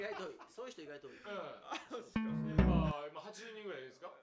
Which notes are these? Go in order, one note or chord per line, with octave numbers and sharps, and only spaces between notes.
A3
C#2 D#3 G#3
B1 B2 F#3 G3 A#3
D3